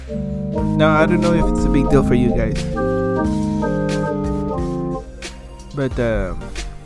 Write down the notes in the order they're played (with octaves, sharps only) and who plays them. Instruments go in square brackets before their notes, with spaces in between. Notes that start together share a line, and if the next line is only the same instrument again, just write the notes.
[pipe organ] D2 D3 G3
G#2 D#3 G#3 D#4
C3 F3 G#3 D#4
F3 A#3 D#4 G#4
D#2 D3 G#3 C4
D#2 D3 F3
G#2 F3 C4 G4 C5
D#2 D3 G#3 D#4
D#3 G3 D4 G#4 C5
D3 G3 D4 G#4
D3 F3 C4 F4